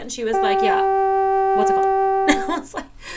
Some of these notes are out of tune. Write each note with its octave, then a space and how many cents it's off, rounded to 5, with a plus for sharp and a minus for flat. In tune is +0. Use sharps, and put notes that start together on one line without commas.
G4 -20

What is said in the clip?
And she was like, yeah, what's it called? And I was like,